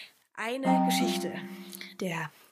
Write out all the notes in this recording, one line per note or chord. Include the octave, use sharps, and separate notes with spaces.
F#3 C4 G5 A#5
G3 F4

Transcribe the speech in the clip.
eine Geschichte, der